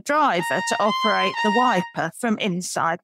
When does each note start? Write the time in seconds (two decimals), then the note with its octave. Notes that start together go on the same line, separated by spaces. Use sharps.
0.39 A#5
0.87 C6
1.36 A#5